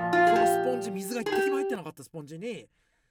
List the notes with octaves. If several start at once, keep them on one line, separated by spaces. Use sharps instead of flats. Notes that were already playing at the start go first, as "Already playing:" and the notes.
Already playing: A#2 F3
F4
G#4
G4
G#4
G4